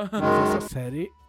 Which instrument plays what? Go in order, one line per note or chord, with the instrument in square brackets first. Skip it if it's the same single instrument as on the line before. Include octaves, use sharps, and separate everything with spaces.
[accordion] F#2 D#3 G#3